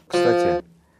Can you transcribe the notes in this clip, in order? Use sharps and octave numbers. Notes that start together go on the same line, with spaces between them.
F3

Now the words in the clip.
Кстати,